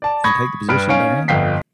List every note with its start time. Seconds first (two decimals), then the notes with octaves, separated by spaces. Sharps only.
0.02 D5 A5
0.24 B5 C#6 D#6 G#6 A#6
0.69 G2 B4 B5 F6 D7
0.89 C#4 D#4 C#5 F5 D7
1.28 G1 F2 F5 G5 B6 C7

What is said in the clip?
and take the position they have.